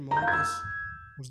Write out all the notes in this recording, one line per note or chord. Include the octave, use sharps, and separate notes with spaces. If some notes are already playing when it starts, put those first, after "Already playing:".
A#5
G6
F5
G#6
E6